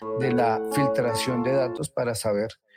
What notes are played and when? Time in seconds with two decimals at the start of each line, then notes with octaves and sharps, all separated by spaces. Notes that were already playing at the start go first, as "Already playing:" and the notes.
0.02 A2
0.21 F#5
0.71 C#4
1.08 A4
1.28 F4